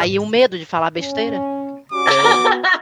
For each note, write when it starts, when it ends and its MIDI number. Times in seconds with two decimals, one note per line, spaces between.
0.98 1.77 61
1.92 2.11 55
1.92 2.11 61
1.92 2.11 66
1.92 2.50 86
2.23 2.60 59
2.23 2.60 66